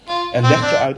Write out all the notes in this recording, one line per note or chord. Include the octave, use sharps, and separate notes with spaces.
F4
C4
D4